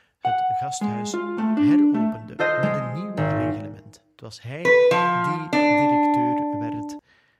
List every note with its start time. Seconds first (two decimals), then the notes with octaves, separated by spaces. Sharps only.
0.25 F#5
0.81 G#3
1.14 F4
1.38 A3
1.57 D4
1.94 A3
2.39 F4 A4 C5 D#5
2.63 G#3
3.17 G#1
4.65 B4
4.91 F3
5.53 D4